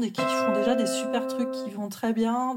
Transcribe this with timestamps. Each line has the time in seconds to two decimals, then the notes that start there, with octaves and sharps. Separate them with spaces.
0.18 C4 C5 E5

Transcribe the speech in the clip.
qui font déjà des super trucs qui vont très bien,